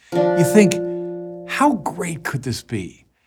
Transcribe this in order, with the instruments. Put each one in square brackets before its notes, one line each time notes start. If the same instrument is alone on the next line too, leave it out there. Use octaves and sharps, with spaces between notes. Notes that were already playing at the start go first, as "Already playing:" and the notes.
[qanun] F3 D4